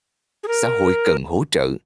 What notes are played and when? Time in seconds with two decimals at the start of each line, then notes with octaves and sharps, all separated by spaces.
0.43 G#4
0.48 A#4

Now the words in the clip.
Xã hội cần hỗ trợ,